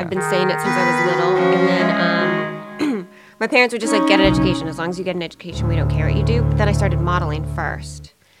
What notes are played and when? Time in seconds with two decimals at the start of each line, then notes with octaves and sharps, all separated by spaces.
0.16 D#3 G#4
0.64 B3 B4
1.00 F#4
1.35 F3 C#4
1.79 G#3 E5
2.18 D#3 F#4
3.83 C#4 D#4
4.24 B1 C#3 F#3
5.52 D2 A2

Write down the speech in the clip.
I've been saying it since I was little. And then um, my parents were just like, get an education. As long as you get an education, we don't care what you do. But then I started modeling first.